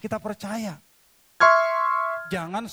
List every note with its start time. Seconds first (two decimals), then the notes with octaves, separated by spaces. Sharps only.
1.40 E5 C6 C#6 F6 G#6